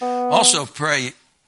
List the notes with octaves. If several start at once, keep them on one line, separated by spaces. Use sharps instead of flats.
B3